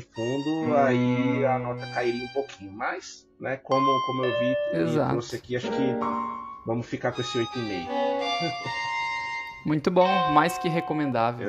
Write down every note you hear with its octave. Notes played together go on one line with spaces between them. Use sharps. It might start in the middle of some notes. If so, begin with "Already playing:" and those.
A#5
B2
G5
C6
D5
G#3 A#3 D4 G4 A#4
A#5 C6 C#6
G#5 D#6
G4 G5
B3 C#4
F5 D6
A#5 C6
F#4 C5